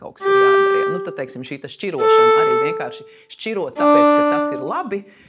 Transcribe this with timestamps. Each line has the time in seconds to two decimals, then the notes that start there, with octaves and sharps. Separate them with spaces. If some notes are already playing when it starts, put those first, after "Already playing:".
0.24 G4
2.01 A4
3.79 D4